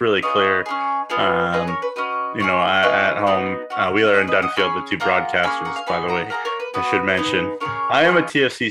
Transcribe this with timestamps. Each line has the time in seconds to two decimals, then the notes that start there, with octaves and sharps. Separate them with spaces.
0.22 C#4 F4 G#4 B4 D#5
0.66 C#4 F4 G#4
1.10 B3 F4 G#4
1.53 C#4 G#4 B4 D#5
1.67 A#4 C#5
1.82 B4
1.96 C#4 F#4 B4 D#5
2.40 C#4 F4 G#4
2.83 C#4 F4 G#4 B4 D#5
3.27 B3 D#4 F#4
3.70 C#4 F#4
4.13 C#4 G#4 B4 D#5
4.27 B4 D#5
4.42 D#5 F#5
4.56 C#4 G#4 G#5 B5
5.00 A#3 F4 G#4 F#5 A#5
5.43 A#3 C#4 G#4 G#5 B5
5.65 F#5 A#5
5.76 F5 G#5
5.87 B3 D#4 F#4 G#5 B5
6.08 F#5 A#5
6.30 A#3 D#4 G#4 F#5 A#5
6.45 A#4 C#5
6.60 B4
6.74 B3 F#4 B4
7.17 B3 D#4 G#4
7.60 C#4 F4 G#4 A#4 C#5
8.03 C#4 F4 G#4 B4 D#5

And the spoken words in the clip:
really clear. Um, you know, at, home, uh, Wheeler and Dunfield, the two broadcasters, by the way, I should mention. I am a TFC